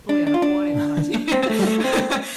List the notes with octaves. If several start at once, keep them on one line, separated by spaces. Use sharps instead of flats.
D4
D4
F4
D4
C4
C4
A3
G3
A3
C4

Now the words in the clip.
どうやら壊れたらしい。